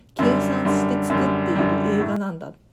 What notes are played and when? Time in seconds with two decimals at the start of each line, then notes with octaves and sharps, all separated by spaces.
0.19 F#2 D3 G3
0.65 F#2 D3 G3
1.10 F#2 D3 G3
1.55 F#2 D3 G3
2.00 A2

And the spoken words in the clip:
計算して作っている映画なんだっ